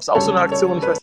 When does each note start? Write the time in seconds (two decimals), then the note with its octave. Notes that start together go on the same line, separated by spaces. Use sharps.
0.15 D2 C#3 G3 A4 C#5
0.51 A4 C#5
0.82 B4